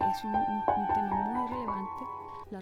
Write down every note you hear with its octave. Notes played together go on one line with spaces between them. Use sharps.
G5 A5
G5
F#5 G#5
G5 A5
G#5 A#5
A5 B5
A#5 C6
B5 C#6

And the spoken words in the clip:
es un, tema muy relevante. La